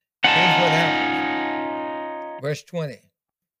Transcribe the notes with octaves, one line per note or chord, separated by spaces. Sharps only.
C#4 D#4 F4 F#5 A5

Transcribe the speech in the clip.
here's what happens. Verse 20.